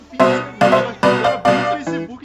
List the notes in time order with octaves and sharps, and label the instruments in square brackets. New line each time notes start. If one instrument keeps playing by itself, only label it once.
[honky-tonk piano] C2 B2 C5 E5
C2 D5 F5
B2
C5 E5
C2 B2 B4 D5
D5 F5
C2 B2 D5 F5
E3